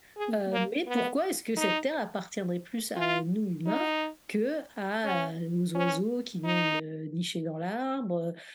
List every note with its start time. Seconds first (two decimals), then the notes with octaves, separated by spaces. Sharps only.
0.17 G#4
0.53 A#3
0.87 B3
1.57 D#4
2.96 F4
3.66 D#4
5.05 C#4
5.75 C#4
6.44 D#4